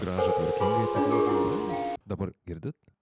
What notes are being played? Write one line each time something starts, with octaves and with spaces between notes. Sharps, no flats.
A4 A#4 C5 C#5 F#5 G#5
F4 G#4 B4 G#5 B5 C6
C#4 D4 F4 G#4 C#5 D#5
F4 G4 G#4 A#4
E4 F#4 F#5
F5 G5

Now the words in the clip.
gražą tvarkingai atiduoda. ir- Taip. Dabar girdit,